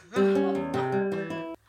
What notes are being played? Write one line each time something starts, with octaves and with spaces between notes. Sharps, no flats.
G3
C#4
E2
C3
G3
E3
E4